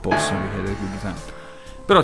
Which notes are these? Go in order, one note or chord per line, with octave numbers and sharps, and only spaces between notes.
G#1 D2 A2 A3 E4 G#5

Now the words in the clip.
possono richiedere più di tanto però